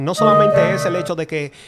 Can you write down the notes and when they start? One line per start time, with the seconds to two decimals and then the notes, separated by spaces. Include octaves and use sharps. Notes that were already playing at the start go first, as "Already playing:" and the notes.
0.18 D#2 D3 A3 D#5
0.51 C3 D#3 A3 D5